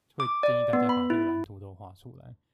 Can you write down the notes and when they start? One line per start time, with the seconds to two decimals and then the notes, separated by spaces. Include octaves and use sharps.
0.20 D6
0.43 D5
0.73 B3
0.89 B5
1.10 E4